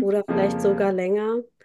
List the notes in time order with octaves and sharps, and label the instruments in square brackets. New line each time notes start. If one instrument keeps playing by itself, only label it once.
[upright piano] F2 C#3 F3 A#3